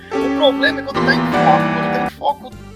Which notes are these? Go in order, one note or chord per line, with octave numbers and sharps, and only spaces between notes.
C#4 G4 A4
E2 A#2 G4 B4 C6
D#2 E3 G3 D5 F#5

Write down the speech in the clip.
O problema é quando tá em foco, quando tá em foco,